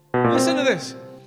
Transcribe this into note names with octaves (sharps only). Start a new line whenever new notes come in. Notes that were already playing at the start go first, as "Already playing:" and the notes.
B2
A#2
C4